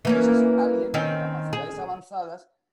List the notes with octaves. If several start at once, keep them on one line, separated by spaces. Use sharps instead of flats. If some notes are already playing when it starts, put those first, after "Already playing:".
E3 A#3 C#4
D#3 C4 C#4
G#4